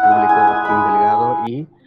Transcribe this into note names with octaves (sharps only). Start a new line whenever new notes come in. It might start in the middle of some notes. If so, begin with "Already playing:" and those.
Already playing: E4 F#5
G#3 G#5
E4 G#5
G#3 G#5
G#3 B5